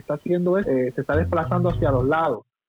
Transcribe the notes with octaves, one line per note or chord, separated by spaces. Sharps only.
A#3
F2 A3
B2
G#1 B2
F#3